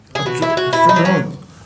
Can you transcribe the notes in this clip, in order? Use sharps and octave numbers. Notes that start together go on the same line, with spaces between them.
G#4
B2 F#4
E4
G#3
F#4
B2 E4
D#4
F#3
C#4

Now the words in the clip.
יפה מאוד.